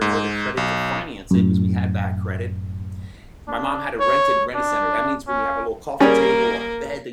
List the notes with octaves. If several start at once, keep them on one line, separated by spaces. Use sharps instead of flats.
G#2
B1
F#2 A2
D4
C#5
D4
C#4
G3 A#3 C#4 G#4 A#4